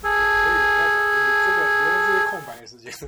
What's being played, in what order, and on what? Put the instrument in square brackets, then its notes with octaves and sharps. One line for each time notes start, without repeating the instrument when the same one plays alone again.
[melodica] G#4 A4